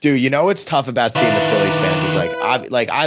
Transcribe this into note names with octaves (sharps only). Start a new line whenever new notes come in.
D#3 D4 E4 B4 E5 F5